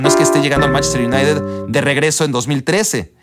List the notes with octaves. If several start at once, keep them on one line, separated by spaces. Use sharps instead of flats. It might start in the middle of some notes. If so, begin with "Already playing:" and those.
D4 F4 G4 E5 F5 B5
A#1 A#2 D#3 G4 C#5 C6 E6 A6
G2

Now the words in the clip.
No es que esté llegando al Manchester United de regreso en 2013.